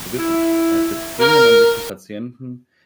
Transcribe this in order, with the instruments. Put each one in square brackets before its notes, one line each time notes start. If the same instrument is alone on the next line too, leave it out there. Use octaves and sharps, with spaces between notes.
[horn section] E4
A#4